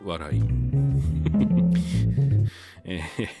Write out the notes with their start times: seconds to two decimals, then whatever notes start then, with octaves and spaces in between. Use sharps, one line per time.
0.32 A1
0.49 B1
0.73 C#3
0.91 C#2
1.04 D#2
1.34 G#3
1.50 F3
1.93 A1
2.17 C#3
2.31 G#2